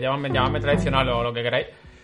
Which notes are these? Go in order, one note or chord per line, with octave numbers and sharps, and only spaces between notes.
G#1 G#2 F4
G#1 E3 F#3